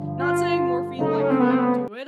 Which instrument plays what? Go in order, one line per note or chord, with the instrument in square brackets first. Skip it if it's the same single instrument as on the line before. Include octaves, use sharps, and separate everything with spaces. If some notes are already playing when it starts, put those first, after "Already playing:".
Already playing: [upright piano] G2 D3 F3
[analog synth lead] F4
[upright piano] C#3 F#3 A3 [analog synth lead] D#4
[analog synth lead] C#4
C4
B3
C4
B3